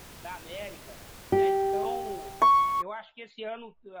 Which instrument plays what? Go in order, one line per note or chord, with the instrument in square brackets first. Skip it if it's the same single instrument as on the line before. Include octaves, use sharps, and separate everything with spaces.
[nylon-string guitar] G4
[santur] C#6